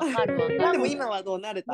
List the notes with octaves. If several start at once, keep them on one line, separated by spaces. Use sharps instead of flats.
B4
C#4
A#4
A#4
F#4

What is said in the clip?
ねわかるわ今かる。でも今はどう慣れた？